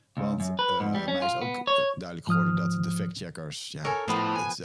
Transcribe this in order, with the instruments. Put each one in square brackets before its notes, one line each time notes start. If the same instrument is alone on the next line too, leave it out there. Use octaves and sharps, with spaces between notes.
[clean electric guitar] C#2
F#2
B4
G#2
G3
C#4
F4
B3
C#5
[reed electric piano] G#2 F3 D#6 F6
[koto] A4 A#4 [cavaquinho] C#5 G#5
[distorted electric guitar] A2 [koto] F3 B3 [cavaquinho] C5
[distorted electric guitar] G#5